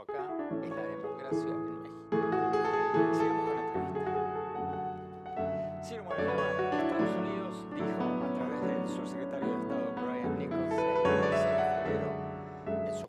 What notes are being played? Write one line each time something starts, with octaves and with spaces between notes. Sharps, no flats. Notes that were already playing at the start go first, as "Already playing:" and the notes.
G#4
F#4
E4
D4
A2 E3 A3 C#4
C#5
B4
G#4
A2 E3 A3 G#4
A2 E3 A3 G#4
G#4
F#4
G#4
A4
G#4
A2 E3 A3 G#4
A4
A4
F#2 D3 A3 F#4
G#4
F#4
G#4
A4
F#2 D3 A3 F#5
F#5
F#5
F#2 D3 A3 E5
C#5
F#2 D3 A3 D5
B4
C#5
F#4
D4
E4
E4
A2 F#3 A3 D4
D4
A2 F#3 A3 E4
B3
C#4
B3
D4
A2 F#3 A3 C#4
D4
C#4
C#4
A2 F#3 A3 B3
C#4
B3
F#2 D3 G#3
E4
A4
B4
B4
F#2 D3 G#3 C#5
D5
E5
E5
F#5
F#2 D3 G#3 E5
F#2 D3 G#3 E5